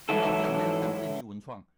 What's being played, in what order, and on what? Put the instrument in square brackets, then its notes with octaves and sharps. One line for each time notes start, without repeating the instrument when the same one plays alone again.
[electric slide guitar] G#2 E3 F#3 E4 A4